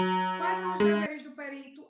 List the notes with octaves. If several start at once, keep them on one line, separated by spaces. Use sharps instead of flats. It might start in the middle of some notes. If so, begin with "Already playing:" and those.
Already playing: F#3
G#3